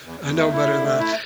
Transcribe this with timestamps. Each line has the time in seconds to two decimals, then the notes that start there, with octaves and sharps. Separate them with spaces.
0.04 E2
0.20 E2
0.37 A3
0.52 E4
0.68 D3
0.84 A3
1.00 E4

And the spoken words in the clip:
I know better than that.